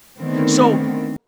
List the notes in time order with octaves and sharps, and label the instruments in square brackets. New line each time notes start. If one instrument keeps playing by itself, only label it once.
[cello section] D3 D#3 A3 B3 C4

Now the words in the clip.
So